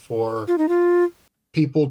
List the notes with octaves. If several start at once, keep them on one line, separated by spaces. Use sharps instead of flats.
F4
D#4
F4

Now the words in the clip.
for people